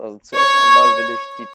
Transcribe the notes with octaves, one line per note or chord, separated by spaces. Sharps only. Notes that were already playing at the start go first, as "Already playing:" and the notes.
C#5